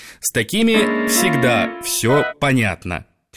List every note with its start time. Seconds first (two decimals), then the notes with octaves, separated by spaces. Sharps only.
0.74 G#3 A#3 C#4 D4 E4 A4
1.15 E4 F4
2.09 B4 D#5 E5 F#5